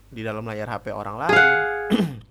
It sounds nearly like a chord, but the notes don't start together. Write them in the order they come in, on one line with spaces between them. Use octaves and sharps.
G#4 F5 F#5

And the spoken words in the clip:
di dalam layar HP orang lain.